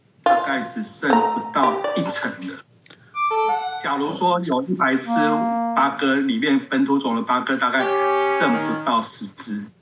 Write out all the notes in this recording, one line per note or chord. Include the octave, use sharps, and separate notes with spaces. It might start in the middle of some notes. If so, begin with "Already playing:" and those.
F4
A3 A#5
G4
D5
D6
A4
F#5
A#3
C#4 G4
D#3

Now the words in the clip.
大概只剩不到一成了。假如说有一百只八哥，里面本土种的八哥大概剩不到十只。